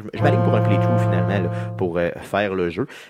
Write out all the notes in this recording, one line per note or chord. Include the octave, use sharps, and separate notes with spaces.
A2 F3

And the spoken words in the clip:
m'aligne pour un playthrough finalement pour faire le jeu.